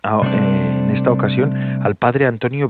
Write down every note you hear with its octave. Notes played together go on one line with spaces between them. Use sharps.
C3 G3 A3 C4 D4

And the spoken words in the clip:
eh, en esta ocasión al padre Antonio